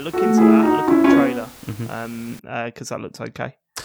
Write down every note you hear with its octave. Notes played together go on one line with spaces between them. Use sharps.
F#4 A4
A3
E4 G#4
D#4 F#4
C#4 E4
C#4
B3